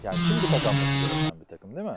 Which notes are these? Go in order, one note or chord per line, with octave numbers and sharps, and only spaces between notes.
F3
E3
D#3
D3
C#3
D#3